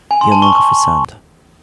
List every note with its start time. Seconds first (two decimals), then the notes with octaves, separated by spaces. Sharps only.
0.11 G#5
0.21 C6
0.32 A5
0.42 C#6
0.53 C#6